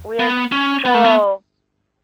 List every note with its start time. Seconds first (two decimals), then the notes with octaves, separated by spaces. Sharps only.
0.20 B3
0.52 C#4
0.85 B3
0.94 A3
1.04 B3